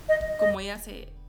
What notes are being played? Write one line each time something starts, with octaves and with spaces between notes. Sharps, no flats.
D#5
D#5